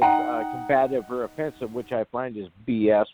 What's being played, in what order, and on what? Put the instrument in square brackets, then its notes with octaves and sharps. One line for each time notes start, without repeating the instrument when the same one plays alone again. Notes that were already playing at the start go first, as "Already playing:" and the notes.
[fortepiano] D#4 F#5 A#5 [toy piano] G5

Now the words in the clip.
it's uh, combative or offensive, which I find is BS.